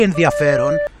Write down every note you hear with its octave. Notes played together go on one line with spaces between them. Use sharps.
D5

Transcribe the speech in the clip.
ενδιαφέρον,